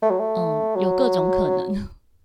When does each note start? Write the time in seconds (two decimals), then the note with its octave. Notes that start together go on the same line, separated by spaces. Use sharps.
0.02 A3
0.10 F#3
0.19 A3
0.76 F#3